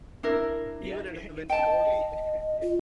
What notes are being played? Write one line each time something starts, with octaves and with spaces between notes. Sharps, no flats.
D4 E4 A#4
D#5 G5 A5
F4